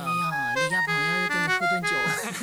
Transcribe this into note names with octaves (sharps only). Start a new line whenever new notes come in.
D#6
G#5
C5
A#5
G#4
D4
F#4
F5
G#4